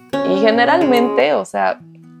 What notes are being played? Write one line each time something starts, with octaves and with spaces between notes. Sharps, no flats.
C#4
G#3